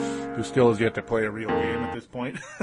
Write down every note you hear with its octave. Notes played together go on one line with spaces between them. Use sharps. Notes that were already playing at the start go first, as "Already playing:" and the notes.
Already playing: C#2 C#3 A#3
F2 D#3 A#3